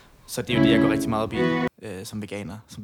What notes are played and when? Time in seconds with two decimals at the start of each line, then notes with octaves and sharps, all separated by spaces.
0.51 D2 C#3 F#3 C#4 E4
1.35 E3 B3 F#4 B4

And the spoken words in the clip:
Så det er jo det, jeg går rigtig meget op i øh, som veganer, som